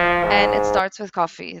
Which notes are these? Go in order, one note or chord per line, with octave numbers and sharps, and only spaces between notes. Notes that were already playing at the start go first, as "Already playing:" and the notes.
Already playing: F3
G#2